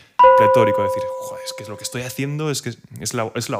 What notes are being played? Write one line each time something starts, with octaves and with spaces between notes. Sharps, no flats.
C5 B5